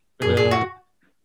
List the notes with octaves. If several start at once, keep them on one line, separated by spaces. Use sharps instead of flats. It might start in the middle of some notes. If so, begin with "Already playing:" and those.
G#4
G#4
F#4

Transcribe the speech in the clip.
Puede Pero,